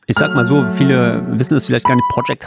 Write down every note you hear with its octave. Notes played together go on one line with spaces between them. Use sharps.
F#3 A3 F6
B5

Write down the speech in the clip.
ich sag mal so, viele wissen es vielleicht gar nicht, Project